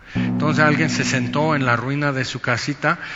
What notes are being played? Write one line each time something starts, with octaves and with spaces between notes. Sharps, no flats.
A#2 F#3 B3